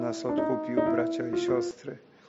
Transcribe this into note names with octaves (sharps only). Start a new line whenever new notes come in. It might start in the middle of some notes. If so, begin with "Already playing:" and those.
Already playing: E4
D4
D#4
D#4
E4
F4
F4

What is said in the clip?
nas odkupił, bracia i siostry.